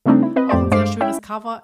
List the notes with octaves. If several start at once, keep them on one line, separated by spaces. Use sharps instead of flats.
C#3 G3 A3 C4 D4 D#4
E4
C4 B4 D#5
F2 A2 G4 C5 D5
G2 G#3 C5 F5 D6 C7
C#4 E4 E5 G5